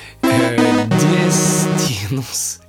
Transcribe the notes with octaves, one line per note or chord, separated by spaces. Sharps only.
C4 E4
B3 D#4
D#3 F#3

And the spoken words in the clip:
э, Destinus,